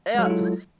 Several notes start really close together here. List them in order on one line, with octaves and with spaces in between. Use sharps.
G#3 F#3 A4 E4 F4